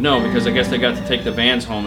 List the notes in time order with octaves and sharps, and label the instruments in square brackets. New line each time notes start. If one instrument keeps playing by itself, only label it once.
[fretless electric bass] A#1 [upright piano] G3 A#6 [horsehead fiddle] B3 C#4 [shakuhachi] D5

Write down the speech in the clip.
know because I guess they got to take the vans home